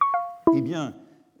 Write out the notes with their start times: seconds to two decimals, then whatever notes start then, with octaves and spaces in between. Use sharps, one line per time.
0.01 C#6
0.14 F5
0.47 E4